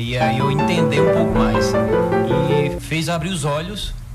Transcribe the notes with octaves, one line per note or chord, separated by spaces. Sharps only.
A2 G5
G3 B5
A2 A5
A2 B4
G3 B4
D5
A2 E5
A2 B4
G3 C5
A2 D5
A4
F3 B4
A2 G4
F3 B4
F3 A4